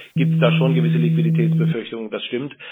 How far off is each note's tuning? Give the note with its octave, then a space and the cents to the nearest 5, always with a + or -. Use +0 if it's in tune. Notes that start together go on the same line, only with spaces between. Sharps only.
E3 -30